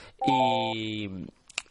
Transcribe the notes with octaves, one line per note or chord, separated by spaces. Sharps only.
C5 G5
A5
C5 E5 G5
C5